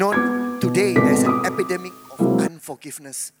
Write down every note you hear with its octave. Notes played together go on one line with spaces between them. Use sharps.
B3 D6 G#6
B2
G#1 B2 A4 D6 B6
D6 D#6
C3 F#3 G#3 A#3 E4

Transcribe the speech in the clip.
know today there's an epidemic of unforgiveness